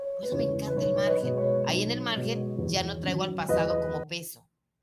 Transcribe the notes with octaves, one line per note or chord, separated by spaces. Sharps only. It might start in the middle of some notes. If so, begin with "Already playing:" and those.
Already playing: C#5
B4
E2 C#3 E3 G#3 C#5
B4
B1 C#5
C#5
B4 D#5
B2 G#3
C#5
B1
B2 G#3
E2
D#3 F#3
E2 B4 D#5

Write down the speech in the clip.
Por eso me encanta el margen. Ahí en el margen ya no traigo al pasado como peso,